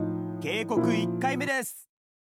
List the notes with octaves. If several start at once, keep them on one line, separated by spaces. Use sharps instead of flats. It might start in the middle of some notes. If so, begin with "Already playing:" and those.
Already playing: A2 F3 D#4
A#2 E4
F3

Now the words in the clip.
警告1回目です。